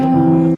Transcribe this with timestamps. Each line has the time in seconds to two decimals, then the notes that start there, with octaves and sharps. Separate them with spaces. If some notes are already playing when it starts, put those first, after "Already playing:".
Already playing: C4
0.14 E3